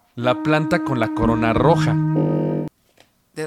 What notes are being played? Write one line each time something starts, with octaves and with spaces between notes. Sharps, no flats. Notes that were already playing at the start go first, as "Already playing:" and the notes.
D#4
A#3
D#3
G1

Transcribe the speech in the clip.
la planta con la corona roja. ¿De